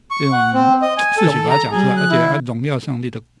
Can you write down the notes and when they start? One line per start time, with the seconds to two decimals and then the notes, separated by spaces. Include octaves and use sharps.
0.11 C#6
0.32 F#5
0.54 C4
0.82 D#5
0.97 G#5
1.17 A4
1.31 A4
1.50 A#5
1.71 G#4
1.97 F#6
2.10 E4